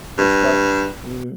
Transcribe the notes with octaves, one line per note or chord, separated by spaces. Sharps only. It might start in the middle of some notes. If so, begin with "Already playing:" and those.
G2